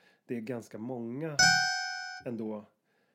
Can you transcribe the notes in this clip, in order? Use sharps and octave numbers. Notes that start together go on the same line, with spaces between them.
F#5 G5